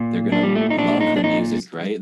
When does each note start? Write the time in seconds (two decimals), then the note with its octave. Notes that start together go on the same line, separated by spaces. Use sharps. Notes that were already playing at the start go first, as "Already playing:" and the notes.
Already playing: A#2
0.32 A#2 D4
0.43 G3
0.55 A3
0.70 D#4
0.78 A#2 D4
1.01 D#4
1.16 D4
1.24 A#2 D#4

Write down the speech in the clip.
They're going to love Yeah. the music, right?